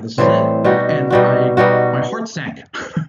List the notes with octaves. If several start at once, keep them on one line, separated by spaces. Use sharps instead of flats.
A2 E3 G3 C4
B2 G3 D#4 F#4
B2 G3 D#4 F#4
B2 G3 D#4 F#4